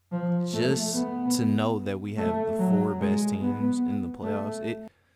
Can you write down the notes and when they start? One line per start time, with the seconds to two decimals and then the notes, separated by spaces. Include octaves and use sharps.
0.12 F3
0.53 A3
0.94 B3
2.18 A3
2.58 F#3
3.00 G#3
3.41 B3
4.23 A3